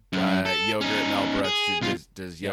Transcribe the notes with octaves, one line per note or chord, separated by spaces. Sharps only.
F#2
A4
C#4 D#4
G#4
B1 F4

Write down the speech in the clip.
Yeah. Uh, yogurt, Mel Brooks. Does does Yep.